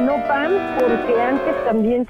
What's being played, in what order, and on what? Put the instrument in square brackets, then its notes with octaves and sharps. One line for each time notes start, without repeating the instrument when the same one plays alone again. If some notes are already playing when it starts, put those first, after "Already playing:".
Already playing: [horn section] G3 A#3 D4 [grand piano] D#5 E5
[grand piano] F5
E5
[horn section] A#2 G3 B3
[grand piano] E4
D#4
F#4
[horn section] F#2 C#3 F#3 A3 [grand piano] C5
[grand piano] C#5
C5
C5
C#5
D5
E5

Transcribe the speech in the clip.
no, Pam, porque antes también